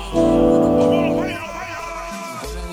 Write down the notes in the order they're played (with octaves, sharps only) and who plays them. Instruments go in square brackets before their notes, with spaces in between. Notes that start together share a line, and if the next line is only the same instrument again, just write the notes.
[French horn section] A2 E3 B3 D4 E4